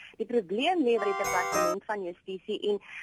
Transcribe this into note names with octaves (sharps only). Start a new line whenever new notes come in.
G4 F5 C6
B4 F#5
D#4 E4 D#5